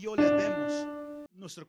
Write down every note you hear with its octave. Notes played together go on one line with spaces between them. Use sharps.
D4